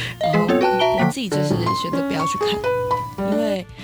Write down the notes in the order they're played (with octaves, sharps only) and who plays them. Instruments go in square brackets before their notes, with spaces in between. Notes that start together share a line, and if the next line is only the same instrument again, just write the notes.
[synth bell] D#5 F5
E3 G#3 G#4 B6
B3 C4 F4 A4 C#5
F#4 B4 G5 A5 F#6
F#4 E5 A5 A#5 D7 G7
D3 F3 F#3 A#3 G5 B6
[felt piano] D3
D#1
C6
C#4
C#6
G#4
B4
B5
G3
D4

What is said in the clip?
然后我自己就是选择不要去看，因为